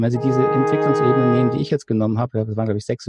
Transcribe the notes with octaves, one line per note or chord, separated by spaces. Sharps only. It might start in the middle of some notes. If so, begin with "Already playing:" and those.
D#3 D#4 G#4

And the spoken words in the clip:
wenn Sie diese Entwicklungsebenen nehmen, die ich jetzt genommen habe, das waren glaube ich sechs